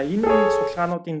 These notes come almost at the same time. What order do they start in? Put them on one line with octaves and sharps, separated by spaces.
A4 G#4 C#5